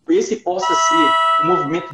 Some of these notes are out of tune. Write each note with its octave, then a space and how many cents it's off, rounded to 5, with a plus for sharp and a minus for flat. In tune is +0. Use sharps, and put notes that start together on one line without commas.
E5 -10 B5 -20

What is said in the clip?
esse possa ser um movimento